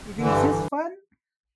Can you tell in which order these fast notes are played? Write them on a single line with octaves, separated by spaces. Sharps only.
D3 E3 G2